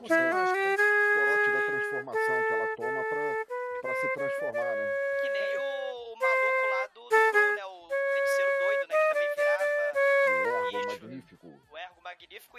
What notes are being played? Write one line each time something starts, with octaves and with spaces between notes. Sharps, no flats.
E4
F#4
G4
G#4
A4
A4
B4
C5
C#5
D5
D5
C#5
C5
A4
G#4
C#5
D#5
D5
D5
D5
C#5
C5
A#4
B4
B4